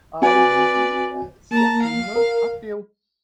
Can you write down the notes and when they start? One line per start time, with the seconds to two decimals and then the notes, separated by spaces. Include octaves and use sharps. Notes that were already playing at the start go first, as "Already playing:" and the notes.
0.22 C4 F#4 B4 D5 G#5
1.51 A#3 A5 A#5
1.82 F5
2.16 A#4